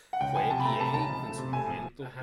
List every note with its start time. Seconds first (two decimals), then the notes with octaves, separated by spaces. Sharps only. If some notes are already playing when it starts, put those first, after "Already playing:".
0.13 F#5
0.21 C#2 G5
0.35 F3 G#5
0.50 C3 A5
0.60 B5
0.65 A3 A#5
0.80 C3 A5
0.94 C#2 A5
1.09 F3
1.23 A3
1.38 C3
1.53 A3 G#5
1.68 F3